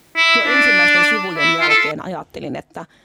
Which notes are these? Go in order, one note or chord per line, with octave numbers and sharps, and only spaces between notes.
E4
D4
E4
F4
A4